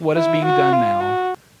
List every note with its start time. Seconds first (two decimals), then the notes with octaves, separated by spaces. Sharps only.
0.16 E4
0.44 F#4
0.73 F4
1.00 F#4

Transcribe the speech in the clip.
what is being done now